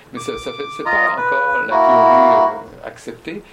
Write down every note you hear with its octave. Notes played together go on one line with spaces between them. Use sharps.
D6
F4 D#5 A#5
B4
A#3 E4 F#4